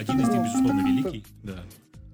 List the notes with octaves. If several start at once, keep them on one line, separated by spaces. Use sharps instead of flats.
C4
A#3
C4
C#4
C4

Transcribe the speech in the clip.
Один ты- из них, ну, безусловно, так, великий, да.